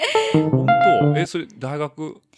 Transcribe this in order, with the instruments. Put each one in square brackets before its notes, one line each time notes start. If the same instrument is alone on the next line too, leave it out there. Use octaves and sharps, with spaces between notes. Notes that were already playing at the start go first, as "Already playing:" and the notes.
[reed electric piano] A4
D#3
C3
F5
F5
D3